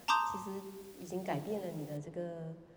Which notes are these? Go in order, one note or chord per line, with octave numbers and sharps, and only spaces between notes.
A5 A#5 C6 D6 D#6 G6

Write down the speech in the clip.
其实已经改变了你的这个